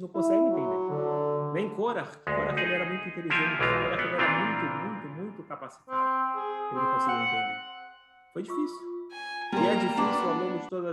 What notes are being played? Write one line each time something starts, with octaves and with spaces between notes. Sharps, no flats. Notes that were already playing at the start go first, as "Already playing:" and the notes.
E4
F#3
D3
D2 G#3
D#4 G#4
F3 A#3 E4 F4 G4 G#5
B1 E3 G#3 F4
B3
A#2 E3 C4 D4 F4
C4
G#4
C4
F#5
F4 C#6 E6
G#5
G3 A#3 A#5
B3 D4 F#5 C6 D6